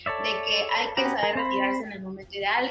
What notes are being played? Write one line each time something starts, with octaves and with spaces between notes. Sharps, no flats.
A4 C#5 D5 E5
B3 C#4 F#4 G4 A#5
G#4 A#4
C4 C5 B5